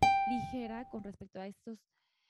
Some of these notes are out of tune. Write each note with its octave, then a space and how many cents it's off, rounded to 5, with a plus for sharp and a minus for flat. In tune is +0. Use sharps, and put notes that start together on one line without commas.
G5 +5